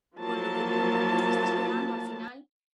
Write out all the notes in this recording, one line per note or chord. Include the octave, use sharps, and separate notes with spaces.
F3 F#3 A#3 E4 A5